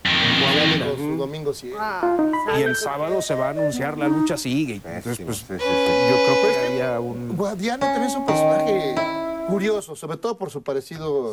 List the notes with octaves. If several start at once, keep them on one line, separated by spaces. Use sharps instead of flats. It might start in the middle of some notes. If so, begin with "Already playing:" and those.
F2 D#3
F4
D#4
B5
A4
G6
D#5
D#5
D5
B3
D#4
C#4 B4
C#4
D#3
E4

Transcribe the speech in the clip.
en y sale Coahuila. con su domingo. Ay, Y el con sábado se va a anunciar la lucha sigue. Entonces, pues, sí, sí, sí. yo creo Pero que había un... Guadiana también es un personaje curioso, sobre todo por su parecido.